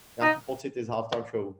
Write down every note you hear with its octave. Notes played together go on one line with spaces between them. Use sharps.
D#4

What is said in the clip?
nějaký pocity z halftime show?